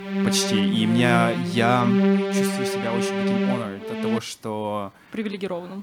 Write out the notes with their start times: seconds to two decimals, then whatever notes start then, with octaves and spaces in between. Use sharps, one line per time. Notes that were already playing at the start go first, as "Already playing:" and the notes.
Already playing: G3
0.66 F3
1.43 G3
3.74 A3